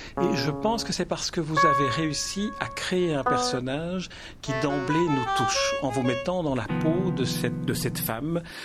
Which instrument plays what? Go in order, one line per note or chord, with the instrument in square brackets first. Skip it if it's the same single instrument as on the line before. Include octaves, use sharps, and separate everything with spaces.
[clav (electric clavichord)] C#3
[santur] C#5
B3
[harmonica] A3
F#3
B4
A4
G4
C#5
G#4
C#5
[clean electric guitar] C2 D#3 F3 B3